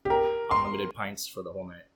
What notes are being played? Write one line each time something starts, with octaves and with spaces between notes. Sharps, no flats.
G4
A#4
C6